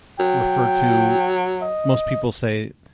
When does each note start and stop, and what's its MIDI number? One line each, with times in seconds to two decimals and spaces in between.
0.20 1.72 54
0.20 1.29 79
1.62 2.22 75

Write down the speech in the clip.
referred to most people say